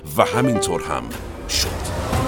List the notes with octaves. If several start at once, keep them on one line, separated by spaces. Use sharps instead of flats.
B4
A4
D5
G4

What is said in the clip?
و همینطور هم شد.